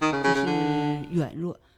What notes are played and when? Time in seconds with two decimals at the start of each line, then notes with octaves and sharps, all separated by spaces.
0.01 D#3
0.12 C#3
0.24 C#3
0.35 C#3
0.46 D3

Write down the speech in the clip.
就是软弱，